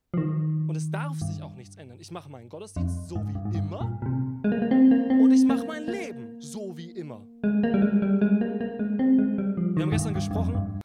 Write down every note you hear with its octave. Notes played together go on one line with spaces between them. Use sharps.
F3
D#3
G2
F2
G#2
G2
G#2
G2
A#2
A#2
C3
G#3
A#3
A#3
C4
A#3
C4
A#3
A#3
G#3
A#3
G3
G#3
G3
G#3
A#3
A#3
G#3
C4
G#3
G3
F3
D#3
G#2
G2
G2
G2
F2
G2